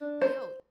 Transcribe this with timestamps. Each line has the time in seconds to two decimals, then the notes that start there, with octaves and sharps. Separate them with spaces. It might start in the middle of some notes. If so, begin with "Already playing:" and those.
Already playing: D4
0.22 C5